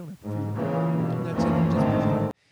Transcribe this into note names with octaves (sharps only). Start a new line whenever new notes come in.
G#2
A#2 C#3 E3 A#3
G2 B2
F#1 D2 E3 F3 A#3 C#4
A1 G#2 D3 D#3 A3 C4